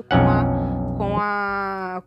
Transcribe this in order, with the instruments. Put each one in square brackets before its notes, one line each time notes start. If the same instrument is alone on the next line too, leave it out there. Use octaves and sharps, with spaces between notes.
[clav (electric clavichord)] B1 F2 C#4 F#5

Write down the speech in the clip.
com a, com a,